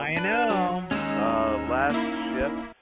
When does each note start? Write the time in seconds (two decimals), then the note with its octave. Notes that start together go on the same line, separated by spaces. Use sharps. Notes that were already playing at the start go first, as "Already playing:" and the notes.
0.16 D4 B4
0.50 F#3
0.91 D#2 G#3 C#4 D#4 E6
1.90 A#3 E4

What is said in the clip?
I know. Uh, Last Shift